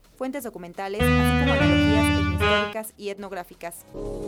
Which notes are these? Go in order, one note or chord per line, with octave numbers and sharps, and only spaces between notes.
D#2 B3
C#4
E2 G2 D#3 D4
G#3